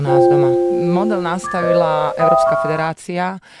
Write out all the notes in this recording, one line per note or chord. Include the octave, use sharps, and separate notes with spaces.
F4 C5 G5 G6
D6 G#6 A6
B4 C5 D5 D#5
E5 G5 B5 D#6
B5 C#6 F6